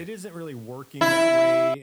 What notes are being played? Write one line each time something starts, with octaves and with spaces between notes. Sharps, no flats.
E4